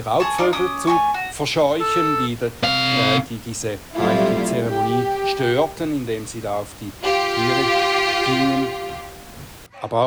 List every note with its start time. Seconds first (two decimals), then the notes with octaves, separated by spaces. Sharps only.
0.20 G#4 A5 C#6
0.38 D#4 F4 D5 D6
0.53 C#4 D6 D#6
0.87 A3 A#3 G#5 C#6
1.14 F#4
1.79 A4
2.63 C3 F5
3.96 C3 F#3 G3 A3 E4 F4
4.68 G4
7.03 F4 G4